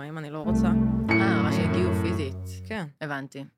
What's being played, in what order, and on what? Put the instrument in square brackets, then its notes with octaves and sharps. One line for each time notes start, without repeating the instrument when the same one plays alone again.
[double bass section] C2 A3
[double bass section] F#2 [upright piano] A2 C#7